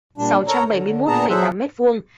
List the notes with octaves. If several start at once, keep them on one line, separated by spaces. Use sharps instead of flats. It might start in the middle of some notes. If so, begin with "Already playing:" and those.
A#2 G3 D4
A4 A#4 C#5 A#5
D3
D3
A#2 B3 D4 G#4 A5 A#5
F#3 G#4 A4 C5 E5 F#5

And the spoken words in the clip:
671,8 m2,